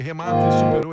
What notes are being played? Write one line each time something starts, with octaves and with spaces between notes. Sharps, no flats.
G#2 D#3 A#3 F4